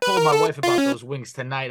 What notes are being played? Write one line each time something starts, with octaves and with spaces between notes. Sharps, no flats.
B4
A#4
A4
F4
C#4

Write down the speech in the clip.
told my wife about those wings tonight.